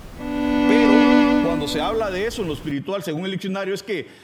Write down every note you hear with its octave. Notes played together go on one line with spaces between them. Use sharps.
B3 D4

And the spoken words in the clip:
Pero cuando se habla de eso en lo espiritual, según el diccionario, es que